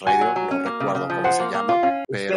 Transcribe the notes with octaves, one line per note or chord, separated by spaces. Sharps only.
F#4 G#5
F#3
F#3
C#4
A#3
C#3
C#3
F3
C5 F#5
A#3
A#3
F4
C#4 F5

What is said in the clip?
Radio, no recuerdo cómo se llama, pero